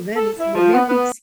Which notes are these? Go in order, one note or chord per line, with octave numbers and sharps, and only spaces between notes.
A4
E4
F3
B3
B3